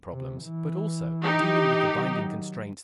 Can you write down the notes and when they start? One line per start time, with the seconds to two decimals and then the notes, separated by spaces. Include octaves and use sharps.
0.12 C3
0.43 E3
1.24 D#4 G4
1.90 D#3 F#3